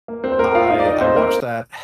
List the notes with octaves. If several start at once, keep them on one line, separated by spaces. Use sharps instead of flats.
A#3
C4
C5
A#3 A#4
F4 F5
D#4 D#5
D5
D#4 D#5
C4 C5
A#3 A#4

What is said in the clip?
I I watched that.